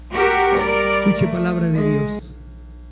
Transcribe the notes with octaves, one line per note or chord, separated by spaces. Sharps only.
F#4 G4 A#4
G3 A#4 D5
A3
G#3